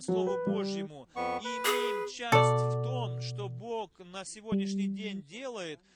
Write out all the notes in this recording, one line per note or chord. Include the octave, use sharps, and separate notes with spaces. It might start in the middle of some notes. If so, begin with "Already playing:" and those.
F#3
B4
G3
F2 B3 C#6
B4
G#4
B2 F#4 A4 D5
G3